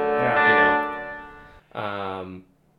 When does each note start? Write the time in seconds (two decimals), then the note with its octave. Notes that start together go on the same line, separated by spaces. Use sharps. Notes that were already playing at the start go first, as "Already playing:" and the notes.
Already playing: F#2 D3 A3
0.35 D4